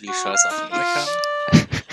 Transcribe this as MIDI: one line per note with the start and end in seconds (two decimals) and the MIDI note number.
0.08 0.29 66
0.34 0.48 77
0.51 0.64 63
0.72 1.00 65
1.07 1.58 74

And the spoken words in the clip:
will die Scheiße einfach nur weghaben.